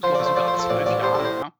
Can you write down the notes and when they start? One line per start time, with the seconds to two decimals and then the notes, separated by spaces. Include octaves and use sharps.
0.03 F3 C5
0.14 D5
0.19 A3
0.26 C5
0.36 F3 D5
0.47 C5
0.54 F3
0.59 A4
0.70 A1 D5
0.86 A1 D5
1.02 G3 C5
1.14 A2 A4
1.25 C5